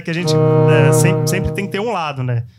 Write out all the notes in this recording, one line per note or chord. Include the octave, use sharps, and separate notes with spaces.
B2 D#3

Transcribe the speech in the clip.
Que a gente é, sempre, sempre tem que ter um lado, né?